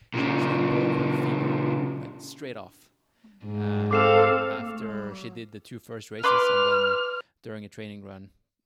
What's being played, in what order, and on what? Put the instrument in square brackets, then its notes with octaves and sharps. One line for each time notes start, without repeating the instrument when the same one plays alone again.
[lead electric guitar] A#2 C#3
[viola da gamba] G#2
[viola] C4 F5 [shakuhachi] A4 [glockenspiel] D6 C7 E7
[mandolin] B4 C6 D6 [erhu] F6